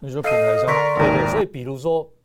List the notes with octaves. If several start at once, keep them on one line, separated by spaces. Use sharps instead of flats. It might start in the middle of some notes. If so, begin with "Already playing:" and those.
A4 D#5 F5 C7 D#7
D3 A#4 D5 C6 C#6 B6
G#1 D#2 A#4